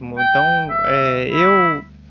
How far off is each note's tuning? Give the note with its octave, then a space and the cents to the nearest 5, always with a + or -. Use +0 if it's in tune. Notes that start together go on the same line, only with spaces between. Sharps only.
G5 -10
E5 +20
E4 -10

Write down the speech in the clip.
Então, é, eu